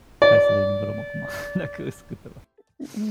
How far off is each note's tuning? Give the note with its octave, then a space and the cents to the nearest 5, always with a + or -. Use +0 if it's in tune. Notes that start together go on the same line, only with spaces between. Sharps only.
D5 -30